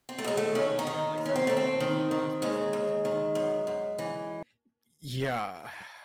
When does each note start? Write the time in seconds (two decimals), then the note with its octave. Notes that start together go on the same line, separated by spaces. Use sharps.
0.09 C4
0.18 A3
0.24 D#2 G#3
0.37 A3
0.55 D#3 C#4
0.79 D#4
0.87 D#3
1.18 D#2
1.26 C#4
1.36 C4
1.47 D#2 A3
1.57 C4
1.80 D#3
2.11 D#3
2.42 D#2 G#3
2.73 D#2
3.05 D#3
3.35 F#2
3.67 F#2
3.98 E3